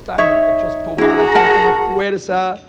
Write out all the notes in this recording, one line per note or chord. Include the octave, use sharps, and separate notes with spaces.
D#4 C#5 E5
D4 E4 F#4 G#4 A#5
A#4 F#5 A5